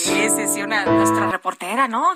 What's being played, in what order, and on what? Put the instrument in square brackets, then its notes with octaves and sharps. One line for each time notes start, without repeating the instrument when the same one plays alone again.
[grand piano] D3 G3 E4 A4
A2 A3 E4 B4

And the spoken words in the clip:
Sí, sí, sí, una nuestra reportera, ¿no?